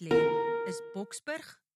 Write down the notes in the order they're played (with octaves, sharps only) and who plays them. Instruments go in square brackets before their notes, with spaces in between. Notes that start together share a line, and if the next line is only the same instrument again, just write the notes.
[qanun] A#4